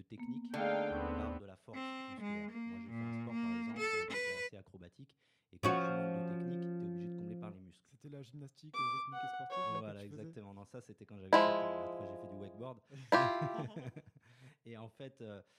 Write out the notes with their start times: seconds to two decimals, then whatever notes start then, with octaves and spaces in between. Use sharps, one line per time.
0.18 A#3 B3
0.54 D3 A3 D#4 G#4 F5 G5
0.90 D#2 B3 C4 C#6
1.74 C4
2.21 G#3
2.51 A#3
2.90 A#2
3.32 A#3
3.77 A4
4.11 B4
5.63 F3 C#4 F#4
8.74 D6
9.13 F#5
9.50 C#5
11.33 F3 G#3 E4
13.12 E4 F4 G4